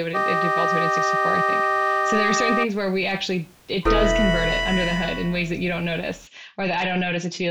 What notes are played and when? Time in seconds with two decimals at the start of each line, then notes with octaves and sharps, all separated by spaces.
0.14 G4 D#5
3.85 E1 A3 D#4 E4 F#4 A4 B4 B5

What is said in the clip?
it, it defaults to an int64, I think. So there are certain things where we actually, it does convert it under the hood in ways that you don't notice, or that I don't notice it to you.